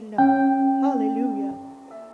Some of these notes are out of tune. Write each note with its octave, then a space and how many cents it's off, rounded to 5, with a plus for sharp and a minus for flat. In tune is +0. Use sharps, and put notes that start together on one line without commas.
C#4 -20 G5 +0